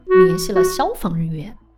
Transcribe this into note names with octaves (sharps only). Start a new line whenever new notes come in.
F#4
F#4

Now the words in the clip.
联系了消防人员。